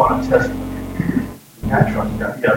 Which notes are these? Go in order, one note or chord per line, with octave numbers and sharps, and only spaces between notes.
F#1 C4
D#1 A2 G#3 A3